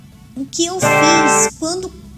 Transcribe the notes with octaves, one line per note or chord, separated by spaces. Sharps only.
D3 G#3 D4 G4 A4 C5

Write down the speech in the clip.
o que eu fiz quando